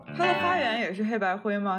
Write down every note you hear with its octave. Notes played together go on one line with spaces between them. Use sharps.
D2
G3 D4 F#4
G2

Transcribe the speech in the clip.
他的花园也是黑白灰吗？